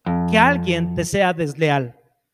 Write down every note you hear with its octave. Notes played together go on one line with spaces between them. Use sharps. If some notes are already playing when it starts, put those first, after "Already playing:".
F2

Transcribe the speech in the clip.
que alguien te sea desleal,